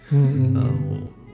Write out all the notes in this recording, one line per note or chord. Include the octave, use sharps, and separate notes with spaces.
B3
G#2 C4
G2 D3 B3